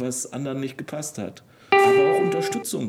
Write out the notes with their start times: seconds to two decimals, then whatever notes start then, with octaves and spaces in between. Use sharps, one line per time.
1.72 G4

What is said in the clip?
was anderen nicht gepasst hat Arbeit aber auch Unterstützung